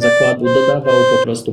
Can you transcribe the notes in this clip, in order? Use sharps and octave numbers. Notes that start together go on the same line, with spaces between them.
D5
C5
C5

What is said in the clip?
zakładu dodawał po prostu,